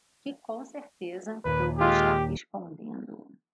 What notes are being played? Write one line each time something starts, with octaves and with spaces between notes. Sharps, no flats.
D#2 A#2 B4
G#3 F4 G4